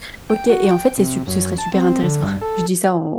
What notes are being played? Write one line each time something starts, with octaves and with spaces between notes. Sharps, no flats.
G5
F#4
G5
C3
F#2
A5
C4
D3
G2
A4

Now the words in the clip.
Ok, et en fait, ce serait super intéressant. Je dis ça,